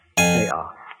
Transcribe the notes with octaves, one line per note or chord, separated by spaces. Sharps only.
F2 F5 G#5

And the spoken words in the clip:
Say ah.